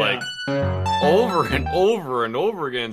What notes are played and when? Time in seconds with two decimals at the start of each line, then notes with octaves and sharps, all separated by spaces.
0.21 F#6
0.47 C#3
0.62 F#2
0.86 A5
1.03 F#3
1.29 E6
1.50 D#2
1.66 G5